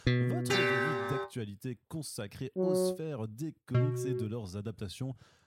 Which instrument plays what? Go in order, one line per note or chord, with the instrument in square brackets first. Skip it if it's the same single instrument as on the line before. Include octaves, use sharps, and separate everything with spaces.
[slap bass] B2
[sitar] A#2 G4
[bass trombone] F#3
[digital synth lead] B2